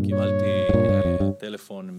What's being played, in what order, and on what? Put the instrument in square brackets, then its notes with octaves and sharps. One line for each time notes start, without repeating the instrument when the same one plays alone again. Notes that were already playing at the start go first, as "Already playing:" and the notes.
Already playing: [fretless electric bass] G2 A#2
[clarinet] C#5
[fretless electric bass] G#2
G2 A#2
G2
F2
G2